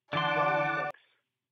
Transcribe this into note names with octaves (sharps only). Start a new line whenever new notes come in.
D3 E3 D5 F#5 A5 C6 D6